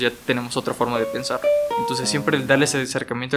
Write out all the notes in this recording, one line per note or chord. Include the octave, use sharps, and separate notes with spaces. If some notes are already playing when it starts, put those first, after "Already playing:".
C#5
D5
A#4
G#2
B2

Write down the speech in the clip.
ya tenemos otra forma de pensar. Entonces siempre el darle ese acercamiento